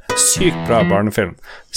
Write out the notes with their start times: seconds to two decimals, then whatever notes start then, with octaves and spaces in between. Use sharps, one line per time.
0.09 B4 D#5
0.36 E2
0.80 F3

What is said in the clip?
sykt bra barnefilm.